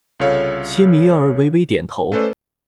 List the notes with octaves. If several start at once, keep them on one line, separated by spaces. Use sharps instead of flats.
C2 C#3 F4 A4 C#5 F5
A3 C#4 A4 B4 C5 D5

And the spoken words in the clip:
切米尔微微点头，